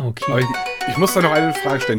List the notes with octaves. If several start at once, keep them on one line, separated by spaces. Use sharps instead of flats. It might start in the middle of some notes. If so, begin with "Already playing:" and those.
C#5
A#5
F#5
B4
F#4
C#6
B3
G#4
F#5
G4
A#4
B4